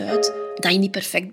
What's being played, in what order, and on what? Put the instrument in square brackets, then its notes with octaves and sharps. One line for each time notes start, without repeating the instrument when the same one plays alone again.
[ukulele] G#4 C#5 D#5 F5